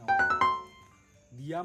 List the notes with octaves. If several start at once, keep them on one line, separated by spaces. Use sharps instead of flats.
G5
F#6
E6
C6